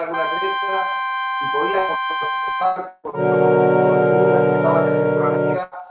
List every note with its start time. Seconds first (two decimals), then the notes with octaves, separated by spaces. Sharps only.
0.14 G5 C6
3.14 B2 D3 F#3 A#4